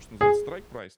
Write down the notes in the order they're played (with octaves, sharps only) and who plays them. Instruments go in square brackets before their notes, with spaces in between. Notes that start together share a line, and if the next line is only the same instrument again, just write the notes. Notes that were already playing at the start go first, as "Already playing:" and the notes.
[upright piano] G#4